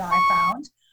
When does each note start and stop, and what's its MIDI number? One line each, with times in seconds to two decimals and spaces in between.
0.12 0.49 85